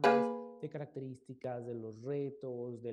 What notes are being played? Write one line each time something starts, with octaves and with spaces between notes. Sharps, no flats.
A#3 G#4 B4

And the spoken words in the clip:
más de características, de los retos, de